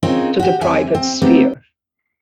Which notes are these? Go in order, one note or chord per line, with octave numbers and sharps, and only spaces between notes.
C4 C#4 D#4 F4 G#4 A#4
F#4 G4
F2 G3 E5 G#5
C4
A3 B3 C4 D#4 G4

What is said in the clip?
to the private sphere.